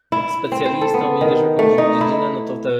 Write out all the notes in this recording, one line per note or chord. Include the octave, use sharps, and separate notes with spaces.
E4
C4
C5
A4
B3
D#3
A3
D#4
E4